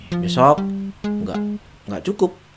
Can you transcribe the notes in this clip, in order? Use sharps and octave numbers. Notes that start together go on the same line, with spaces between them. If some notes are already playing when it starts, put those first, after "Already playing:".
F3
G3
G#3
G#3